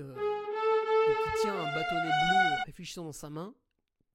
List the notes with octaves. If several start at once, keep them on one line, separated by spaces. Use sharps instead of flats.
G#4
A4
A4
F5
F#5